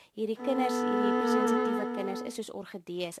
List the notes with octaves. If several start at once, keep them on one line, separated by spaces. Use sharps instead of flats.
B3 A4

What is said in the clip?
hierdie kinders, hierdie hipersensitiewe kinders is soos orgidees.